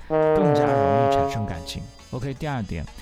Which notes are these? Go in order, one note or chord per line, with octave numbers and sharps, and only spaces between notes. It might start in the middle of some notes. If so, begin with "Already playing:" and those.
D#3
D3
C#3